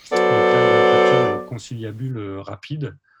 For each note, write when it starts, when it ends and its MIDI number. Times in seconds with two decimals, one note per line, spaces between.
0.12 1.49 54
0.12 1.49 59
0.12 1.49 69
0.12 1.49 72
0.12 1.49 74